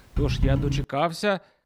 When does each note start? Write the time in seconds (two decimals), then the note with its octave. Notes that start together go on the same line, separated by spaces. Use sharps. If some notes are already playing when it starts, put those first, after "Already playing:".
0.16 B2
0.30 A#2
0.43 C#3
0.56 D#3